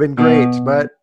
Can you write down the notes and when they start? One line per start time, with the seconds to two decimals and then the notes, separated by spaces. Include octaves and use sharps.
0.18 B2